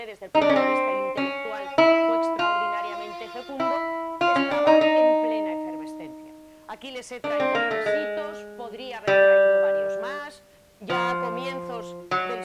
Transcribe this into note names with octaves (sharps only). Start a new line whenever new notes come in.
D#4
D4
C#4
C4
C#4
E4
F4
E4
F4
C#4
D4
D#4
D#4
D4
C4
A#3
A3
G#3
G3
F3
F#3